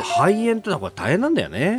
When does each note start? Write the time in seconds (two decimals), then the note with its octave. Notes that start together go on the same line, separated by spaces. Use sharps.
0.01 F#4
0.10 F5
0.19 D4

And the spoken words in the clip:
肺炎ってのはこれ大変なんだよね。